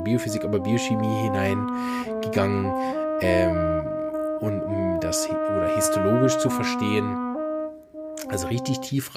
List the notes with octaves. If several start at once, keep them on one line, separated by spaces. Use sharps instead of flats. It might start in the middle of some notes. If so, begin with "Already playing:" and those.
Already playing: E4
D#4
C4
B3
A3
B3
C4
D#4
E4
D#4
D#4
D#4
D#4
E4
D#4
D#4
B3
D#4
D#4
C4
C4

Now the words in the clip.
Biophysik, aber Biochemie hineingegangen, ähm, und um das oder histologisch zu verstehen, also richtig tief